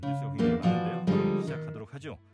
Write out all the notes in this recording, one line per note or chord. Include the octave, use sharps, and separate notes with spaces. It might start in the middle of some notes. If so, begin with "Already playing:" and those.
C#3
E2 A3 A#3 D4
E3 F3 F#4 D5
D3 F3 G3 G#3 D#4
D#3